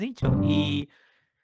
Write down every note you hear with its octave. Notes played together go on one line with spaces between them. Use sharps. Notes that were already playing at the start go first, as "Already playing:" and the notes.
C3
G3
G2